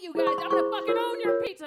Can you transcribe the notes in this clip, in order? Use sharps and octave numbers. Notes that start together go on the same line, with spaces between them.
E4 G#4 C5
C#6
C6
E4 G#4 C5 C#6
F4 A#4 C#5
F4 A#4 C#5